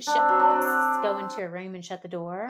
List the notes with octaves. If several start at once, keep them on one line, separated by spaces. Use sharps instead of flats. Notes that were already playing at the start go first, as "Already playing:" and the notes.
D4
C4
F#3
D4
C4